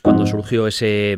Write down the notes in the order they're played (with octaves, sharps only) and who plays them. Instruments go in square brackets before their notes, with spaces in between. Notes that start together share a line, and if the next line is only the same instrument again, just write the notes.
[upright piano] G#2 F3 C4 D#5 F#5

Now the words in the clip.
cuando surgió ese,